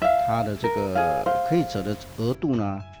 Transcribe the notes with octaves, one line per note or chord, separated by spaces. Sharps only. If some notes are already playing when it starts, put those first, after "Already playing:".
E5 F5
A#4
G#4 F5
C5 F5